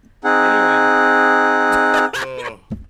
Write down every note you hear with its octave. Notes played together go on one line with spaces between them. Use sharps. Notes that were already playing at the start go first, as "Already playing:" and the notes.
C4 D#4 G#4 F#5